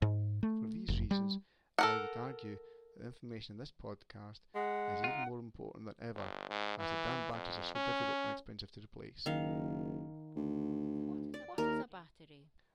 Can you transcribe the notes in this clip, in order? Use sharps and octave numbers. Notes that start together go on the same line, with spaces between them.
G#2
A3
F1
G3
A4 A#4 F#5
G#3 F#5
D#4 F4
G1
G#2
E3
F2
C#4
F#1 D#3 F5
D2
D5
D#2 A#4